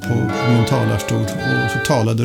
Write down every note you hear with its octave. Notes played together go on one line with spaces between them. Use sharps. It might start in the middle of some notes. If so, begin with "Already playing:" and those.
G2 C#3 E4 F#5
C#3 G#3 C#4 A4 F5
G4 C5
D4
F#2 A2 E5
G4 A4 G5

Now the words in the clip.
på, vid en talarstol och så talade